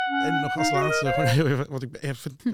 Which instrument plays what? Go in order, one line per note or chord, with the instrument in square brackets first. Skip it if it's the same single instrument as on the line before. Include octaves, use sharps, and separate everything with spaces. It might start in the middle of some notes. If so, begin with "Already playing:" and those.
Already playing: [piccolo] F#5
[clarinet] C#4
[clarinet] D#4 [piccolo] F5
[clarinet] F#4
[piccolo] D#5
[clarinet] A#4
[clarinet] C5 [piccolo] F5
[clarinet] C#5
C5